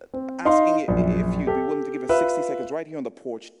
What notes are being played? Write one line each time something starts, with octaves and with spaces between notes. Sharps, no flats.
C4
D#4 D#5 F5 C6
A#1 F#2
G4 A4
F4 B4 E5 F5 E6